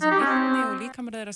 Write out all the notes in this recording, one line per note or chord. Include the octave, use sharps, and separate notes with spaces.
D#4
G4
C#4
C4